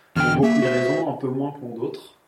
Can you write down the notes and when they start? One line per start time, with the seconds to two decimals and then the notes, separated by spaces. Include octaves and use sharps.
0.16 E2 D3 G5 F6
0.43 A#3 E5
0.62 F#4 C5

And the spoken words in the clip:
pour beaucoup de raisons, un peu moins pour d'autres.